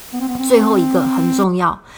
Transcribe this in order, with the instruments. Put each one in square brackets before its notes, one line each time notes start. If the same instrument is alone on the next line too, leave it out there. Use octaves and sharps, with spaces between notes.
[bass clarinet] B3
C4
B3
C4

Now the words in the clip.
最后一个很重要，